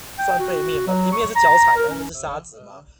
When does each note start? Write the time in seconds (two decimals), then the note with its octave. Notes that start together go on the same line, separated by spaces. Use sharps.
0.18 G5
0.39 F#4
0.87 F#3
1.12 C#6
1.36 A#5
1.76 A#4
1.90 C#4